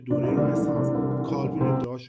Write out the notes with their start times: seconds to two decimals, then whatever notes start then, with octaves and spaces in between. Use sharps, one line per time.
0.10 C3 D4
0.24 C2 D#4
0.37 D3 D4
0.44 E3
0.60 C2
0.77 C3
0.94 C2
1.10 E3
1.28 C2
1.44 C#3
1.61 C3 C4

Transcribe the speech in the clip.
دوره رنسانس کالوین ادعاش